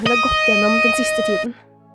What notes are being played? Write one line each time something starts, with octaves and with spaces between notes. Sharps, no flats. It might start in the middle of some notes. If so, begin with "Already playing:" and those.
D#5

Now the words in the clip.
hun har gått gjennom den siste tiden.